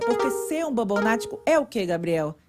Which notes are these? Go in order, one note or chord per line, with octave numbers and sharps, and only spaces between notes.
A#4
G#4
G4 A#4
A#4
G#4